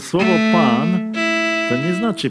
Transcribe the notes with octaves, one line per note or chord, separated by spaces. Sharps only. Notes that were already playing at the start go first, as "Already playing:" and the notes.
A3
E4